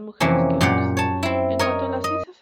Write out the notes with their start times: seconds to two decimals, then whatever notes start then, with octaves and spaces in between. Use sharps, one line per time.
0.20 F2 C3 E3 A#3 C#4
0.61 F#2 A#2 G4 D5 F5 F#5
0.97 C#5 A5
1.23 C4 E4
1.59 A#4 C#5 D#5
2.04 D#5